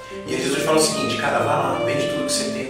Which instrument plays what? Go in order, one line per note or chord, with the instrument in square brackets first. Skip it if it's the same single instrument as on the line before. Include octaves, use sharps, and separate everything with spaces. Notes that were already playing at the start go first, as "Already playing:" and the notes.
Already playing: [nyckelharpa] C5
[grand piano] G3
D#3
F3
[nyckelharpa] D5
[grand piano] A#3
A3
G3
[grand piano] F3 [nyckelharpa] D#5
[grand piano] F3 [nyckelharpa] D#5
[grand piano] F3
D#3
[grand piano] F3 [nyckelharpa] D5
[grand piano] G3
C4
A3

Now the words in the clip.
E aí Jesus fala o seguinte: Cara, vá lá, vende tudo que você tem e